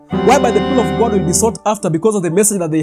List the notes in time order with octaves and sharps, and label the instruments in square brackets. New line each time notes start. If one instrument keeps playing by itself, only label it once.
[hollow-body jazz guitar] E2 F#3 G3 [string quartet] C4 F#5